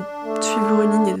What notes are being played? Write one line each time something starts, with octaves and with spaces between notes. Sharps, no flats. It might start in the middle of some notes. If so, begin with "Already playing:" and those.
Already playing: D4
A3